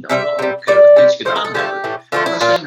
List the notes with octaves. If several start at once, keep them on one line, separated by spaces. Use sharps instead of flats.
C3 G3 E5
C3 G3
A#2 G3 D5
C3 G3
A2 F3 A3 C5
A#4
A4
D3 F3 A3 G4
A2 E3 A3
D3 F3 A3 F4
E4
A#2 F4